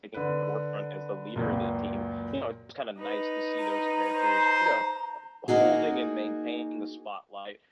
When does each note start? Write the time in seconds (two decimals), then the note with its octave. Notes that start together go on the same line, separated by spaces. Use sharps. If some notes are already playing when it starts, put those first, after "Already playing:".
0.14 D3 B4
1.36 C#2 F#2 A#2
2.98 D#4 B4
3.59 A#5
4.16 C5
5.48 A#3 D#4 F#4 G#4